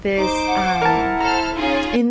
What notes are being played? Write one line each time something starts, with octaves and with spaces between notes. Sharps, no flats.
D#4 C5 D6
F#5
E4 A#4 A5
A4 C5 A#5 F6
C#4 D#4 F4 G#4